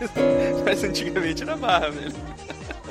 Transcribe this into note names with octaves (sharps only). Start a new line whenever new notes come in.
D#3 C4 D4 F4 B4 C#5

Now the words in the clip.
Mas antigamente era barra, velho.